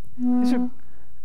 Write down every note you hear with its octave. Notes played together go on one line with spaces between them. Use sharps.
B3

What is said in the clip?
These are